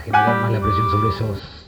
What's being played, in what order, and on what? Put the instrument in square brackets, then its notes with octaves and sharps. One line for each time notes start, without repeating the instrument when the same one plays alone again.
[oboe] G4 [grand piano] F#5 G#5 F#6
[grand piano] G3
[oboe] D6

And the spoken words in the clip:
generar más la presión sobre esos